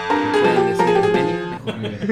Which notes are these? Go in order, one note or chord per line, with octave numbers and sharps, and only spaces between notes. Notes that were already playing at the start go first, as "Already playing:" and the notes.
Already playing: F2
G2 A#4
G#4
F3
G4
F3 A#4
G#4
G4
G#4
F3